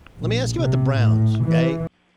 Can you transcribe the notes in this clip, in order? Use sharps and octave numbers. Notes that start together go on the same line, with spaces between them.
A#1
C3
A2
E3